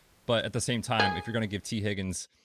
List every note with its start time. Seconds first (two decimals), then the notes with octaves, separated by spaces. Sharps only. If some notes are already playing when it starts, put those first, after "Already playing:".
0.99 G#4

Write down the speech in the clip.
But at the same time, if you're going to give Tee Higgins